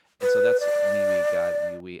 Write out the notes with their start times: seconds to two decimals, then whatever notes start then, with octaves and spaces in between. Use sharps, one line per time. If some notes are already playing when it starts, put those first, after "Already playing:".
0.22 B4
0.60 D5